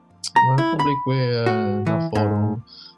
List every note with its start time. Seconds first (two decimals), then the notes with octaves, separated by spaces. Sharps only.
0.36 A#5
0.58 E4
0.79 B5
1.46 F#4
1.86 E3
2.15 G#2